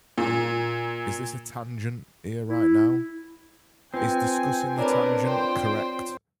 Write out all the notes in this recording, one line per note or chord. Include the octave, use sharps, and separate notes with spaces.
A#2
E4
C4 F4 B4 G5 G#5
D4 A#4 B4 C#5 D5 A#5
F4 C5 G5